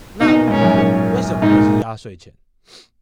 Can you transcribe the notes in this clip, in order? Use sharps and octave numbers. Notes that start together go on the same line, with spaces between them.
B2 D#4
A#2
G#2 C#4
F#2 A#2
G#2 D#4
A#2